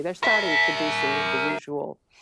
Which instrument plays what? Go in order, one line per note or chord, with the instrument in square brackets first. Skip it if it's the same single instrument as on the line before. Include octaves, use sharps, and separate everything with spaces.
[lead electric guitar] A#4 E5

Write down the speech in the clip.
They're starting to do some of the usual